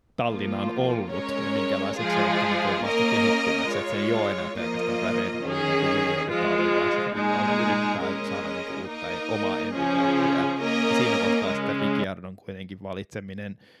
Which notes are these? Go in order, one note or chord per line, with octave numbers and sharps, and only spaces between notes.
F3 A#3 F4
G#3 C#4 A#4 C#5
F3 G#3 F4 G#4
A#3 C#4 A#4 D#5
G#3 F4 C#5
F3 A#3 F4 A#4 D#5
D#3 C#4 G#4
F3 G#3 F4
A#2 G#3 D#4 G#4
G#3 C#4 A#4 D#5
A#3 D#4 A#4 D#5
C#3 F3 C#4 G#4
A#3 C#4 A#4 D#5
C#3 G#3 C#4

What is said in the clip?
Tallinna on ollut ja minkälaiseksi se ehkä niin kuin on vasta kehittymässä, että se ei ole enää pelkästään tämä Red Bullin niin kuin junioritalli, vaan sitä pitää, yritetään saada niin kuin uutta omaa entiteettiä ja siinä kohtaa sitten Ricciardon kuitenkin valitseminen